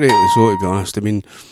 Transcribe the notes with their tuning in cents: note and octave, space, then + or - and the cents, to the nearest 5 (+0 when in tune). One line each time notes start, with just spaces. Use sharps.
A#5 +15